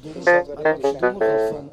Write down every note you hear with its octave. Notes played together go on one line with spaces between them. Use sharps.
F3
D#3
C#3
B2
A2